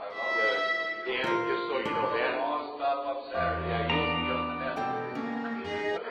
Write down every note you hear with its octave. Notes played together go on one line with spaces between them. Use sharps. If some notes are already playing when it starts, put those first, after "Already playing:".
E5
F4 A#4 C5
D4 B4
E2 C#5 F5 D6
B3 D4 D5 A#5
B2 C4 A4 G5
A#3 C#4
D#4 G#4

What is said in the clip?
I love them. I truly Yeah, do. Dan, just so you know, Dan, all stop up Saturday. Yeah, you- see you on the net, but this one comes to